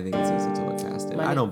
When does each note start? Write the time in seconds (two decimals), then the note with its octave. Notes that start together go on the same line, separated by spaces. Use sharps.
0.12 D3 G3 A#3 D4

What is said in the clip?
think it's easy to look past it. I Mm. Don't